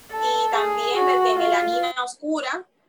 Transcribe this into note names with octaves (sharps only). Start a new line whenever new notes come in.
A4
G#4
F#4
F4